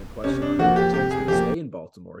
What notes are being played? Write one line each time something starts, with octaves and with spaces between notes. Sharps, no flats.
C3 C#4
D4
F3 A#3 F#4
G4
C3 G4
G#4
F3 A#3 G4